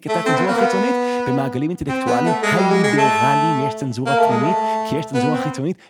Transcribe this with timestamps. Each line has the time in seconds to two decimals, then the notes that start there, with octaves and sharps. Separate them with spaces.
0.09 A3
0.26 C4
0.37 B3
0.48 A#3
0.59 B3
1.89 C4
2.07 B3
2.26 A3
2.43 G#3
2.57 G3
2.70 G#3
2.84 G#3
2.98 A3
4.06 A#3
4.18 A3
4.30 G#3
4.42 A3
5.14 B3
5.33 C4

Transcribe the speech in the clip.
כי הייתה צנזורה חיצונית. במעגלים אינטלקטואליים הליברליים יש צנזורה פנימית, כי יש צנזורה חיצונית,